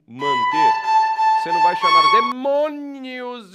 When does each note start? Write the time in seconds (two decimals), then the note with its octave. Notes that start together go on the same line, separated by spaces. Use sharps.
0.21 B5
0.53 A5
0.85 A5
1.18 A5
1.50 A5
1.83 C#6